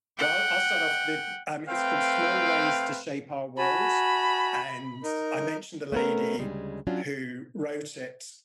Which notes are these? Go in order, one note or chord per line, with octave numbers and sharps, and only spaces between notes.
F#5 G5
A3 C4 B4 F5 G5
F#4 G#5 A5 B5
D#4 A#4
A3 B3 C#4 A#4
D2 C#3 G3 G#3
F#3 C#4 D4 F4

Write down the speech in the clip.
Well, I'll start off with um, it's called Small Ways to Shape Our World. And I mentioned the lady who wrote it